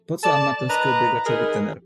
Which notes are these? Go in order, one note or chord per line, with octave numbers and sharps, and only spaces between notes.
D5 A5
B4 D#5 A#5
D#4 G#4 A#4 B4 G#5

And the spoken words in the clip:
Po co amatorskiemu biegaczowi trener?